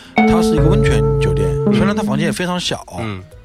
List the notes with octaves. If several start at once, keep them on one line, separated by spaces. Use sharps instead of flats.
A3 A4 F#5
A1 C#3
G#3